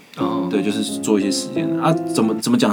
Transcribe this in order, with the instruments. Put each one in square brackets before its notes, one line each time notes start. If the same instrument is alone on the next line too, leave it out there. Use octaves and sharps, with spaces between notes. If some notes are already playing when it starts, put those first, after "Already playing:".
[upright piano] F3 [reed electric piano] C#4
[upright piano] F4
G#3
C4
[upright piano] E3 [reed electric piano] E4
[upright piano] F4
A3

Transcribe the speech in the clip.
哦，对，就是做一些实验的啊。怎么怎么讲？